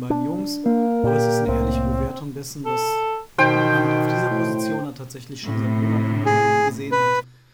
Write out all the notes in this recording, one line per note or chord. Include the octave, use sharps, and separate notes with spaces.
D4
A#3 A#4
A#2 G4
C2 A2 C4
A4
B2 D#3 C5 G5
A2
A2 C3
G#4
B4